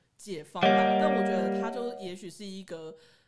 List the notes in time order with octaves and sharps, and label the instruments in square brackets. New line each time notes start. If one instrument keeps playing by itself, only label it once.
[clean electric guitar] G3 A#3 [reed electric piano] C#5 D#5 F#5